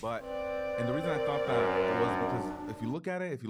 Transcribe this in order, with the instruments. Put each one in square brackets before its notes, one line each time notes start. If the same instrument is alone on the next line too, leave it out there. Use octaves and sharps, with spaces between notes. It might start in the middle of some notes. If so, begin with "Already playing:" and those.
[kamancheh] C4 D5 [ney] B4
[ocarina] A#4
[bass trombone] F#2 [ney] G#5
[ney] D4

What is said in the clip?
But and the reason I thought that was because if you look at it, if you